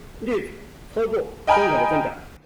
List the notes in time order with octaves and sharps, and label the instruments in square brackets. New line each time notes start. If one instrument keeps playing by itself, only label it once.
[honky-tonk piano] D#5 G5 G#5 A#5 B5 F6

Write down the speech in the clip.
略超过生产的增长，